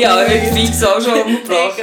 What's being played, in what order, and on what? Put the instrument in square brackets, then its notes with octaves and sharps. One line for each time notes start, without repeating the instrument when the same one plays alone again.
[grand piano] A#3 F5
E2
G5
E2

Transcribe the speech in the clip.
Ja, ich fix auch schon umgebracht.